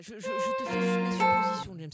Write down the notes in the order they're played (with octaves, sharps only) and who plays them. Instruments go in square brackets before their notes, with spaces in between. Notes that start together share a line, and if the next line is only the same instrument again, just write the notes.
[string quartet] C5
F#3 A#3 F4
[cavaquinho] A4 [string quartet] C5